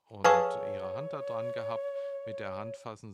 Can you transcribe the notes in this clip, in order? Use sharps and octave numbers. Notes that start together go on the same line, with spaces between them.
G#4 A4 B4 C#5 F5 C#6